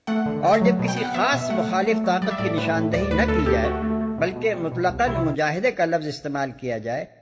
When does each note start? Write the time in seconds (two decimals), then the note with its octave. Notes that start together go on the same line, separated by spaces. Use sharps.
0.07 A3 F#5
0.26 D3
0.44 A3
0.61 F#3
0.79 B2
0.88 G5
0.97 B3 F#5
1.14 B3 E5
1.32 B2 E5
1.50 A3 F#5
1.68 F#3
1.86 A3
2.04 F#3
2.22 G3 D5
2.31 E5
2.38 A2 D5
2.57 A2 B4
2.76 A2
2.93 D2 D5
3.11 D2 B4
3.28 D2 A4
3.39 A4
3.46 D2 G4
3.64 A3 F#4
3.82 A3
4.01 A3
4.18 B2
4.36 B2
4.54 G3
4.72 B2
4.89 C2
5.07 C3 E4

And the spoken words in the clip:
اور جب کسی خاص مخالف طاقت کی نشاندہی نہ کی جائے، بلکہ مطلقاً مجاہدے کا لفظ استعمال کیا جائے،